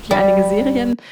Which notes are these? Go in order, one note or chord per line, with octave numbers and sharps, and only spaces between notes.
G3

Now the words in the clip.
durch einige Serien